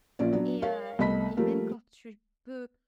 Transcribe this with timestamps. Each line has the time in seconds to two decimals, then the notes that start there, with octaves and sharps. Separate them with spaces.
0.19 A#1 A#2 C#4 D5
0.33 F#3 B3 D4
0.62 A#4 C#5 F5
0.99 C2 A3 B3 D#5 B5 B6
1.37 F3 G3 A3 A#3 A#4